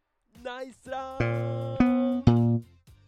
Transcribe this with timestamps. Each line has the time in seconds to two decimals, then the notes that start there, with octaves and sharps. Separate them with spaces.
1.20 A#2
1.80 B3
2.27 A#2